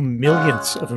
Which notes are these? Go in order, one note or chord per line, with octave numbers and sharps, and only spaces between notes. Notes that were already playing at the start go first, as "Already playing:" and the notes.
G#3 C#4 F4 F#5